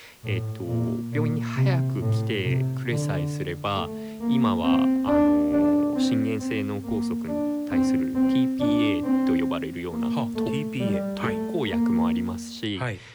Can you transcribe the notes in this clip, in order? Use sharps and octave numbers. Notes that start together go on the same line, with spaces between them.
A2
A#2
A#2
C3
A2
C3
D3
A3
A#3
C4
D4
D4
C4
C4
A#3
D4
C4
C4
D4
C4
A#3
A3
G3
A3
A#3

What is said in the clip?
えっと、病院に早く来てくれさえすれば 今はあの心原性脳梗塞に対する TPA と呼ばれるような、特 効薬もありますし、はい、